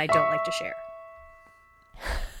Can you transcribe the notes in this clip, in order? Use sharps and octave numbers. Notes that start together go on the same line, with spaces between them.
E5 C#6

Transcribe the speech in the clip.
i don't like to share